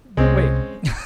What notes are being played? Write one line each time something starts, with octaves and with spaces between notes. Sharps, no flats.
C2 G#3 C4 C#4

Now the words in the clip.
This, wait.